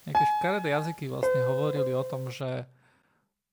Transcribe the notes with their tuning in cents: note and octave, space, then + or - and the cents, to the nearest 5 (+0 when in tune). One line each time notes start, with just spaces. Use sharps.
G#5 +25
C5 -45
C5 -25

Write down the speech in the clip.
nejaké škaredé jazyky vlastne hovorili o tom, že,